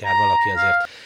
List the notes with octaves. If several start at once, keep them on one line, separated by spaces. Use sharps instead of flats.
A#5
F5